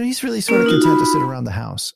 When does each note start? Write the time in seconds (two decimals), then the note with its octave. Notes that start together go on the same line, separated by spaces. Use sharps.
0.48 A#3 C#4 A#4 B4
0.66 D#4 F4 F#4
0.84 B5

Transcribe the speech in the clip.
know, he's really sort of content to sit around the house.